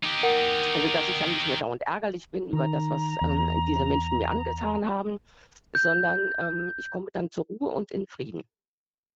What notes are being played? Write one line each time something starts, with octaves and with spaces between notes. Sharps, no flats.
D#4 G4
A#4 F#5
D#3 A#5
E2
G6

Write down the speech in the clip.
Also dass ich dann nicht mehr dauernd ärgerlich bin über das, was ähm, diese Menschen mir angetan haben, sondern ähm, ich komme dann zur Ruhe und in Frieden.